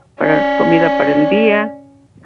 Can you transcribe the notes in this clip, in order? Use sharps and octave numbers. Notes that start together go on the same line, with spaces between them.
C#4 D5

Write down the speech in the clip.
para comida para el día.